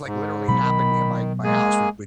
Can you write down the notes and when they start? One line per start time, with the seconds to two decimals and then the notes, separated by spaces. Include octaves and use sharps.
0.06 G#2
0.48 B2 F#3 B3 B5
0.62 D#3
1.44 G#3 A#3 G#4 G#5